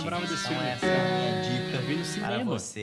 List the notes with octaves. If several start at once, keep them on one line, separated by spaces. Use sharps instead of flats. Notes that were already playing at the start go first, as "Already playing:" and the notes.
G3
D#3 F#3